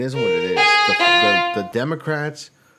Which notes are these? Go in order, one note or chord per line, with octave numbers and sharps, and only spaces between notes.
A#4
G#4
F4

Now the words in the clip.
is what it is. The the the Democrats